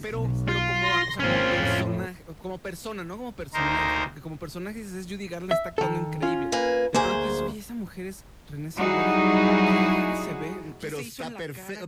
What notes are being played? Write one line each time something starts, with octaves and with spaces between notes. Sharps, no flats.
B1
F4
C6 A#6
G#1 A#3 C4 C#4 F4
F2 A2
D2 D#4 A#4 C5
E5
D#3 A4
C#4 F4
A#3 B4 G#5
D2 A#3 G#4 C5
F#3 G3 D#4 E4 F#4 G#4